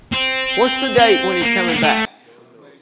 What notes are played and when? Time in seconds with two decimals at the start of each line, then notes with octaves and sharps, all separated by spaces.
0.13 C4
0.98 C4
1.41 A#3
1.68 B3
1.76 A#3
1.83 A3